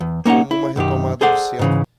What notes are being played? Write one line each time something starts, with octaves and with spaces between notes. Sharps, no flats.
E2
A#3 C#4 D#4 C#5 F#5
E4
B1 F#2 D#3 G4
G#4 A4 C5 D5 F#5
G#2 C#3 E3